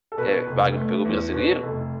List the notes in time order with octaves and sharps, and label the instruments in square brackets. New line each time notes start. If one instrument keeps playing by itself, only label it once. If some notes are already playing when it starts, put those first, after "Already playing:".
[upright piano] A4
[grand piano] B2 [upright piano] B4
[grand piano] F1
A3
E2
[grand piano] B2 [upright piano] B4
[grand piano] F1 [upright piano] A4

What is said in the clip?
que é válido pelo brasileiro,